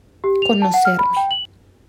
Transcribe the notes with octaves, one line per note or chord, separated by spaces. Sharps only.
G4
F7
A5
F#5
F6
B5
G5
F#7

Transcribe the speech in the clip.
conocerme.